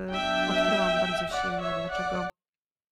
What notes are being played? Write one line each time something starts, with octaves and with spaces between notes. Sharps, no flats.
F#3 B3 D4 E5 G5
D5 F#5
C#5 E5
D5 F#5